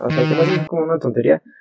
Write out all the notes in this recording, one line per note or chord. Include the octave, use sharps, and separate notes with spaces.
D#3
D3
D#3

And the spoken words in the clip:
O sea, se me hace así como una tontería.